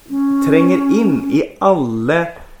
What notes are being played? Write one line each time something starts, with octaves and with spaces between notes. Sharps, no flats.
C#4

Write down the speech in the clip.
tränger in i alla